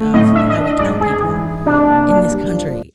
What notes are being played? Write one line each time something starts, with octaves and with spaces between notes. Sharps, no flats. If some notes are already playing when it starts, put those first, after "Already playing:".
Already playing: A3
A2 D#5
D4 E5
D#5
D4
D#5
G#2 D5
G#2 G#4
E3
G#2
C3 D4
A#3
A#3
G3
F3